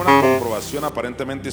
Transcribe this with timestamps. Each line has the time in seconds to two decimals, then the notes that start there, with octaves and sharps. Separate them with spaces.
0.07 C#3
0.22 C3